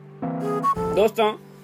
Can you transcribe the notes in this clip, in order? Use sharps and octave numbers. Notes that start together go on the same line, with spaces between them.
E3 A#3 C4
G#4
C#6
D#1 G#1 F3 A4
C#2